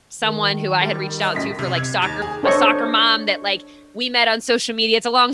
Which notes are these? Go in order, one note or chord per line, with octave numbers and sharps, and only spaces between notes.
D#3
G3
D#5
F#2 A2 B6
C3
G#6
D#2
G#4
D4 A4 C5 C#5 D#5 C#6